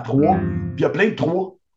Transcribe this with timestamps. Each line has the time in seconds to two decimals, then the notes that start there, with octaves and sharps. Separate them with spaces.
0.18 G2
0.23 F3
0.28 E2
0.32 C3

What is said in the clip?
3, puis il y a plein de 3.